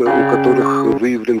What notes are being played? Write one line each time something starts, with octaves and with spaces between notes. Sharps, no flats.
C#3 D5 G5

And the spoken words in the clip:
э, у которых выявлен